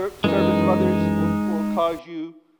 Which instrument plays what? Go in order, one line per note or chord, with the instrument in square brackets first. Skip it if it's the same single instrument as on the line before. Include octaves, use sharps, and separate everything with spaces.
[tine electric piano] F#2 E3 [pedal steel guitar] G#3 D#4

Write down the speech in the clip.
service of others will, will cause you,